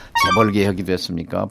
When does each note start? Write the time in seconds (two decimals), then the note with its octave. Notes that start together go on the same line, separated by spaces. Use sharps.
0.15 A#5
0.20 C#6
0.25 G6
0.30 D6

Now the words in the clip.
재벌 개혁이 됐습니까?